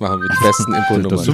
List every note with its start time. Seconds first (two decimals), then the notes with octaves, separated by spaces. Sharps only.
0.08 D#6
0.21 G6
0.35 C6
0.53 E6
0.72 G5